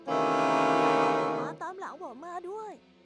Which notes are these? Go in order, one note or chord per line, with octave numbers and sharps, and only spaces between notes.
C3 D#3 E3 A3 A#3 C#4